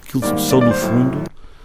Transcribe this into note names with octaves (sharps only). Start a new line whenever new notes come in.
G#2 D#3 G3 A#3 D5
D5
D5
C5
B1 A2 F#3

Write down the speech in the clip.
aquilo são, no fundo,